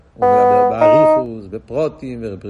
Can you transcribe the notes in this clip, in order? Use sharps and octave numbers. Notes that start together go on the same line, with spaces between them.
B3
D#4